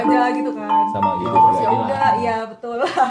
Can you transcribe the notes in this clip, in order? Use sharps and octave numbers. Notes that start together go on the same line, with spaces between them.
D4 F4 A4 C5 A5 C6
A5 C6
A#5 D6
D6
A5 C6
G5 A#5
A5 C6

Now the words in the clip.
aja gitu kan Sama Ya, gitu ya Jadi udah iya betul